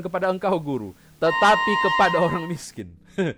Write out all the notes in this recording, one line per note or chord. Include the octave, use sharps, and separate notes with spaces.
A#5 C6